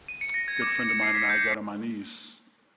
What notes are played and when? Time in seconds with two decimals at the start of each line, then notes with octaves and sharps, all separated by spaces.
0.08 D#7
0.21 C#7
0.34 A#6
0.48 G#6
0.62 D6
0.76 C#7
0.89 C#7
1.03 C7
1.15 B6
1.29 G6